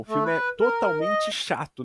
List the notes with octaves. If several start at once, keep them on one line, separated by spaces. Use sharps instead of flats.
A3
B4
A#4
D#5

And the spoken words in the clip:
O filme é totalmente chato.